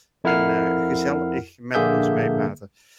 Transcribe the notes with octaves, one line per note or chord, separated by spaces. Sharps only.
F2 E4 A#4 F#5 F6 C7
A#1 D3 A#3 G#4 E5 G6